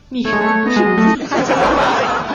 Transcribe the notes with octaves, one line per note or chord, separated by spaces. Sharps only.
A3 C#5
G#3
A3
B3 D#5
G#3
F#3
A3